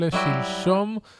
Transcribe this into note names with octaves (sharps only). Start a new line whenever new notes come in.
F#3 G3 E4 F#4 G4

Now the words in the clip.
לשלשום,